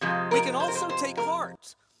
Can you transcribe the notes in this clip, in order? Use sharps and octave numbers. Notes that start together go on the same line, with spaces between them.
F2 C3 F3 G#3
A#4
C5
A#4
C5
C5
A#4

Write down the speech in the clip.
we can also take heart